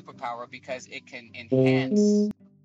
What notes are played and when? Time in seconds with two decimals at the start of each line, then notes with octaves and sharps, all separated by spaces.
1.51 C3
1.91 G#3